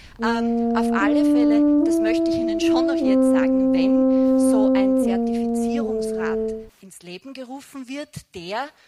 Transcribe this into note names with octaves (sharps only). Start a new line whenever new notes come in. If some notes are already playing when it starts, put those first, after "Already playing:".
A#3
D4
E4
E4
C4
C4
A#3
A3